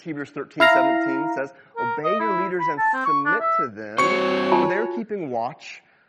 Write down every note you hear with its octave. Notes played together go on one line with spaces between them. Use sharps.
E4 F5 A#5
A#4
D#5
E4
B5
A5
C4
C#6
D4
E5
G2 C4 F#4 C5 C#5 C#6 C#7
F4 G#5 A5